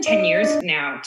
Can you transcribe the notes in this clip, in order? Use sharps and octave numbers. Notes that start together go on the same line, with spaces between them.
D#4
D4